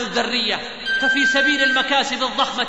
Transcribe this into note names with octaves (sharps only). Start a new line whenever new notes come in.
G6